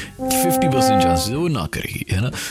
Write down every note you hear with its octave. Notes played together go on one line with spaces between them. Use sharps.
C4
C4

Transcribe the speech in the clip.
50 परसेंट चांसेस है वो ना करेगी है ना?